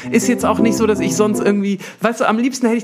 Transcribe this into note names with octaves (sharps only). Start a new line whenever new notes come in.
B2
G3 C4
F2
C3 G3 C4 E4
F2
C3 E3
B2
B3 F4 A4